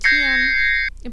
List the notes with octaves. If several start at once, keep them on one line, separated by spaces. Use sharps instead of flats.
G6 G#6 A#6 C7 C#7